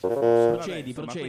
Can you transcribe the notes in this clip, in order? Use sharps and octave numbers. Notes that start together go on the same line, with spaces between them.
F#2
A#2
C#3
A#2